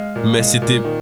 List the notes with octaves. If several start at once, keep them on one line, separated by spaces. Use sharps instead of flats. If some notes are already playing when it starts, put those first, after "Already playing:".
Already playing: G#3 F5
A#2
G#3
A#2
D#3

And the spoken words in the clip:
mais c'était,